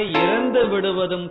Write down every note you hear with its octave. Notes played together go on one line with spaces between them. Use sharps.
C#4 F4 A4 A5 A#5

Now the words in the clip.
இறந்து விடுவதும்